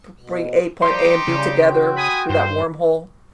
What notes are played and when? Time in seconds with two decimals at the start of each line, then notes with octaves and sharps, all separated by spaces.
0.20 B2
0.82 F3 G3 D#4 G4 C6
1.28 C#3 G3
1.67 F#4 G5
1.97 G#5 B5 D#6
2.30 G2 C5